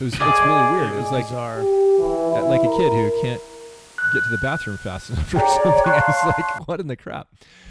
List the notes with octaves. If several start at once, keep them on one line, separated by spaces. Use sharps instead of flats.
G#4 D5 D#5 G#5
G4
E3
E4
A#4
F#6
G#4 C#5 D5 G5 A#5
F5 A5 C6 C#6 F#6